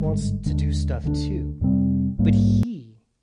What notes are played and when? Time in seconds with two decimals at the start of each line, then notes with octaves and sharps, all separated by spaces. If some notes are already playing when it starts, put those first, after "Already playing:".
Already playing: G#1 G2 D3 G#3
0.46 D#2 D3 G#3 D4
1.04 D2 D3 G3 D4
1.61 F2 C3 G3 C4
2.18 A#1 G#2 G3 A#3